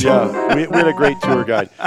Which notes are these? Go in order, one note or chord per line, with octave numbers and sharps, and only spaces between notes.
G3 G#3 C#4 D#4 A#4 C5
D#4 E4 F#4 G4 C5
F#3 A#5
C2 G2 C5 D5 A5